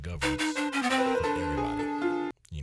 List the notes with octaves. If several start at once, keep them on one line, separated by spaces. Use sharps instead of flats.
D#4 B4
D#4
D4 C5
C#4
B3
C4 C5
B4
A#4
B4
D4 A4
G#4
A4
F4